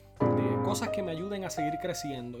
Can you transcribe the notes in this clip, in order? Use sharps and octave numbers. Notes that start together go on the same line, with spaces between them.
G2 A#2 G#3 C4 D5 B5
D#5
F5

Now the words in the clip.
de, cosas que me ayuden a seguir creciendo.